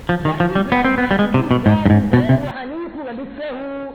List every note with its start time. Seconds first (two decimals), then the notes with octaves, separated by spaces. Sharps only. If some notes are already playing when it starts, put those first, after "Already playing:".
0.09 F3
0.25 D#3
0.40 F3
0.55 G3
0.72 B3
0.85 C4
0.98 B3
1.11 G3
1.19 G#3
1.34 C3
1.51 B2
1.66 G#2
1.86 G2
1.90 G#2
2.13 B2
2.29 C3